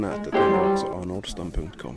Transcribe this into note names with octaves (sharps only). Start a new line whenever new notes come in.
G#3
G#3 E4 G4 C5
G3
F#3
G3